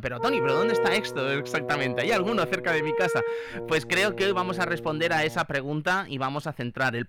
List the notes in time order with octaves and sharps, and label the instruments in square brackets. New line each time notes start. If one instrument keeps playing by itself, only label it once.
[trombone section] B2 A#4
A#4
A#2